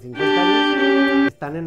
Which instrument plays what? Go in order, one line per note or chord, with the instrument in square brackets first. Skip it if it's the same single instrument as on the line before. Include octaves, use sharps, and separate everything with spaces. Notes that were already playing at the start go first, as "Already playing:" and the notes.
[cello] D4 [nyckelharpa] G4
[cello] C#4 [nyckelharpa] G4